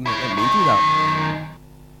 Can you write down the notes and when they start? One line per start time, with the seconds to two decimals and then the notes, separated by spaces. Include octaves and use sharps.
0.06 E4 C#5
0.37 F#2 D#3